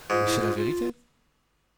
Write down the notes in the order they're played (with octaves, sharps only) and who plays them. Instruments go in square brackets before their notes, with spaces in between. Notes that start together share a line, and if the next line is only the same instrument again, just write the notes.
[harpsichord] G#2 [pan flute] F4
[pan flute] E4
F4
F4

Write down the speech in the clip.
mais c'est la vérité.